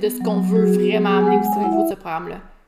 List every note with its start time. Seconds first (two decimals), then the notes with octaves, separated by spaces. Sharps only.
0.03 B3
0.21 F#3
0.38 F#3
0.56 F#4 G#4
0.74 B3
0.91 F#3
1.09 B3 G#4
1.21 G#5
1.27 G#3 F#5
1.45 G#3 G#5
1.63 E4 F#5
1.72 E5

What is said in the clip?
de ce qu'on veut vraiment amener aussi au niveau de ce programme-là.